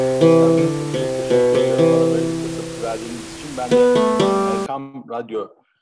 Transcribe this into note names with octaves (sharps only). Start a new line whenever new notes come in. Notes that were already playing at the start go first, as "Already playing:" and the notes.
Already playing: C3
E3
D3
C3
B2
C3
E3
B3
A3
G3